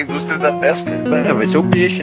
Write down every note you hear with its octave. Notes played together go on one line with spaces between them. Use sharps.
F3 G#4
F3
F#4
F4
F3
A#2 D#4
B3
F3
G#3
A#2
F#3
A#2